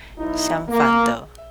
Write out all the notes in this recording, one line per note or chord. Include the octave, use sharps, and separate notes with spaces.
B1 D#4 E4
A#3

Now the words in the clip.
相反的，